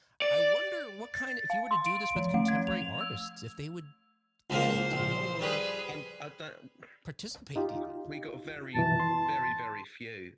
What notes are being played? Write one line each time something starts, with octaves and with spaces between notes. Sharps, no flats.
D5
A6
F5
C6
D7
F3
A3
G#6
F7
F7
E6
C#2 F3 A#3 C5
A#1
G3 G#4 B4
D#4 F4 G4
F#2 B2 E3 A5
C6